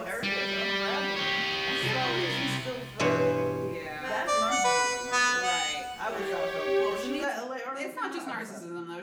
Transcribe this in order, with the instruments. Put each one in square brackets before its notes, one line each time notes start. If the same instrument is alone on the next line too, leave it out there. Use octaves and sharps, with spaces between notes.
[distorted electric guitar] G3
G4 C#5
C3 G3
[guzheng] G2 B2 E3 C5 C#5
[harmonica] C4
D5
F#5
B4
B3
F#5
[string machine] G4 C#5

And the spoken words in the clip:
Yo, Erika is unraveling. I can't Slowly. believe she's still filming. Yeah. That's narcissism right there. right. I would right. stop filming. Well, Isn't she needs, that LA it's not just narcissism though.